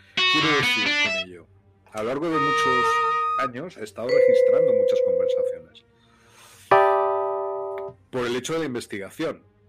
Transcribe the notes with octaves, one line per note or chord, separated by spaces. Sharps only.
F#4
D3
B3
D4
E5
A#4 D#6
B4 C5
G4 D5 E5 A5 B5 D#6